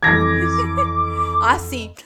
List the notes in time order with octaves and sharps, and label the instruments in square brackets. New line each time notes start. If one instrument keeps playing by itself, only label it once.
[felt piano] F2 E3 [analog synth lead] D6 [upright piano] G#6 A#6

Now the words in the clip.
É isso. Ah, sim,